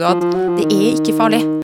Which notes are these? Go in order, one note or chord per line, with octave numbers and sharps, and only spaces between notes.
F3
F3
F#3
F3
D#3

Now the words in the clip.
du at det er ikke farlig.